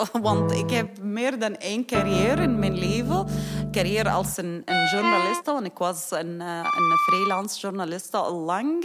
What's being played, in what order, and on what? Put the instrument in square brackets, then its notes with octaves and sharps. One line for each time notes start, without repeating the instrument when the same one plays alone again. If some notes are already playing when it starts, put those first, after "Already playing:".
[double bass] G#2 E3
[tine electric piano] A#1 D3 G3 A3 E5 E6
[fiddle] F#5
F4
[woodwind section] D6